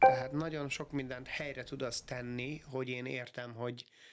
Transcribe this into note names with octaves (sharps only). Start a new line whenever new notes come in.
C5 G5 D7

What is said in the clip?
Tehát nagyon sok mindent helyre tud az tenni, hogy én értem, hogy,